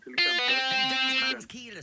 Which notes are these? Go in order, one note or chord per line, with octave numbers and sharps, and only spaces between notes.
F4
B3
C4